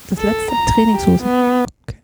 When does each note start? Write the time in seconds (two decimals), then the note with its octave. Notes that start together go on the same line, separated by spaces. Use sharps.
0.19 A4
0.51 A#5
0.93 G4
1.22 B3